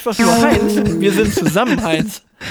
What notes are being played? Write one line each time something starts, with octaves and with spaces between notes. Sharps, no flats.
A#3
G#3
E3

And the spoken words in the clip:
einfach nur Heinz, wir sind zusammen Heinz.